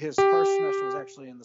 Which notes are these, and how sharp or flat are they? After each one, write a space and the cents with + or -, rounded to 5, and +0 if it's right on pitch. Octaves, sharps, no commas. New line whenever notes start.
G4 +0